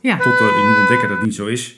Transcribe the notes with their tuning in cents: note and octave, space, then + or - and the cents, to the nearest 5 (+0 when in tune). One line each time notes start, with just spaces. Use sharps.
B4 +20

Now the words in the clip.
Ja. Tot er nu ontdekken dat het niet zo is.